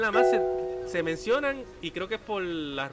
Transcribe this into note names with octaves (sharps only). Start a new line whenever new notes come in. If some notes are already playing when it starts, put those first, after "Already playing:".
F#4 B4 E5 F#5 G5